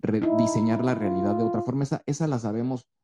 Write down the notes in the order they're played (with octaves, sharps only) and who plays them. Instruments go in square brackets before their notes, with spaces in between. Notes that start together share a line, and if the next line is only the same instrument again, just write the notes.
[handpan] D#4 E4
[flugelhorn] F4